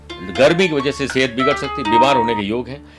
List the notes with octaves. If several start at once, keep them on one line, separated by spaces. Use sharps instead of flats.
F4
F4
A5
C#6
F#6
C#5
E5
G4
G#4
D#4
D#4